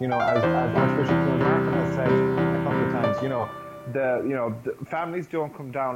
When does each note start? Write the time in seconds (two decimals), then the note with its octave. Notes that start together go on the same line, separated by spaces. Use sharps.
0.12 G5
0.20 F5
0.28 E5
0.36 D5
0.43 E2 C5
0.75 C3 G3
1.09 E2
1.41 C3 G3
1.73 E2
2.05 C3 G3
2.38 E2
2.71 C3 G3
3.04 D5